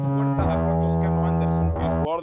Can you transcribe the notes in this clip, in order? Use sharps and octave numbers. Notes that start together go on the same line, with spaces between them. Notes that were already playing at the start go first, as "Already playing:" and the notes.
Already playing: C#3
E2
E2